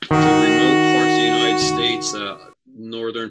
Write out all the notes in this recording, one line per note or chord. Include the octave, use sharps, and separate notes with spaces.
D#3 F#4